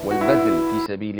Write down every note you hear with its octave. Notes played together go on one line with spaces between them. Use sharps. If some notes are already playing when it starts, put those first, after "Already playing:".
Already playing: E3 D4
F#4
E4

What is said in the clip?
والبذل في سبيل